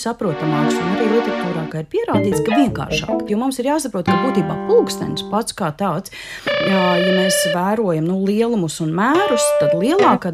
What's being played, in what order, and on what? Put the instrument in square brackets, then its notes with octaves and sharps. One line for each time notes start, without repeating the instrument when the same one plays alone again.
[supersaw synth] A#3 D4 F#4
[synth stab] A2 G3 D4 C6
D2 D#3 A4 A#5
D#5 F5 G#5 A5 B5 D#6
D2 A2
G#1 C#2 D#3 C7
A3 B3 E4
[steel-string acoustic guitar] G3 F4 G5
[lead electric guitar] C#5 D5
[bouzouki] D4
B2 B3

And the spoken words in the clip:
saprotamāks, un arī literatūrā ir pierādīts, ka vienkāršāk. Jo mums ir jāsaprot, ka būtībā pulkstenis pats kā tāds, jā, ja mēs vērojam nu, lielumus un mērus, tad lielākā